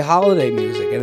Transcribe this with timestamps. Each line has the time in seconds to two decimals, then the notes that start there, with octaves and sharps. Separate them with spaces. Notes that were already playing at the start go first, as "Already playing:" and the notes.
0.22 G#4
0.40 G#4
0.58 F#4
0.75 G#4